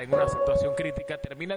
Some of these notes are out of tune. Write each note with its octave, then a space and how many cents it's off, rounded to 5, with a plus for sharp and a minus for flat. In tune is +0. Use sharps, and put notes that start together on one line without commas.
C#5 +5